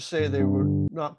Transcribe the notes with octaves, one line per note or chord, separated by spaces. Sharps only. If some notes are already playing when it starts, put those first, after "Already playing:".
G2
G2
D3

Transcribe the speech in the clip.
say they were not